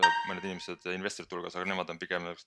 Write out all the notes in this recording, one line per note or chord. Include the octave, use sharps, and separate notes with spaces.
A#5 G6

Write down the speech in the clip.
mõned inimesed investorite hulgas, aga nemad on pigem